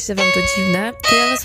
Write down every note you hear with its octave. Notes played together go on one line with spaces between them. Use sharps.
C#5
D#5 E5